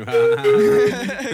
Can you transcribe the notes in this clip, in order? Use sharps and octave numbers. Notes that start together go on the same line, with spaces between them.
A#4
G#4